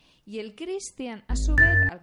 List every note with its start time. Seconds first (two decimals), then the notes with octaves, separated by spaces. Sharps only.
1.30 G#1
1.58 F#2 A6